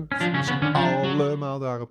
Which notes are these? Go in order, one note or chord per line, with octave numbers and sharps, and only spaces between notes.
C#4
F3 D4
C#3 C#4
C#3 B3
D3 C#4
F3 D4
F#3